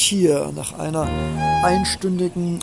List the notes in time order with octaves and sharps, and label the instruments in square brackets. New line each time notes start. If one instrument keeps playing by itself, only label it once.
[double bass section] D#2 [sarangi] F4
[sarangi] G#5